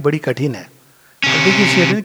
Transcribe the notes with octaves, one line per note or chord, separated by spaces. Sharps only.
C3 C#4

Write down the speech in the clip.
बड़ी कठिन है। अब देखिए शेरविंद